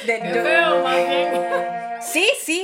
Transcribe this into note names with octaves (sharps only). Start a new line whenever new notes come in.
F3 A#3